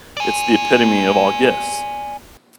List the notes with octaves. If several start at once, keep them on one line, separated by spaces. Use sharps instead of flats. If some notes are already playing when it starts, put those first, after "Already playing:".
D5 G#5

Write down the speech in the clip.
it's the epitome of all gifts.